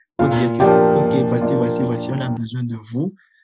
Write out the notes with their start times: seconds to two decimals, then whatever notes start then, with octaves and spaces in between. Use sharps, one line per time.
0.19 A#2 F4 F5
0.60 F3 A#3 D4 F4 G4 G5
1.01 A#2
1.41 F3 A#3 D4 F4
1.81 A#2